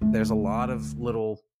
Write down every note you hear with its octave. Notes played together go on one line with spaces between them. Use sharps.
D2 A3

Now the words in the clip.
There's a lot of little